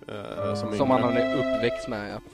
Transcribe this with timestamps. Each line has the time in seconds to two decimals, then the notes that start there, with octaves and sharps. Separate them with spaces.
0.37 G#2 D5
0.79 C4 E5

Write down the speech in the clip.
Eh, som som man är uppväxt med ja.